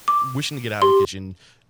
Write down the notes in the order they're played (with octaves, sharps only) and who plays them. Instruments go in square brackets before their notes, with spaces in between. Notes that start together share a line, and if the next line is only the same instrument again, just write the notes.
[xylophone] D6
[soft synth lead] G4 [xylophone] C6